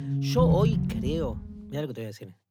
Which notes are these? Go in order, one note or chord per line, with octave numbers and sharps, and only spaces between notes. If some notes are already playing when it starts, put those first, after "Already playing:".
Already playing: C#3
E3
C#3
E3
F#3
A3
G#3
G#3